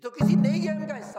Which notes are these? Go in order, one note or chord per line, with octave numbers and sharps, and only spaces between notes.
D3 F3 G#3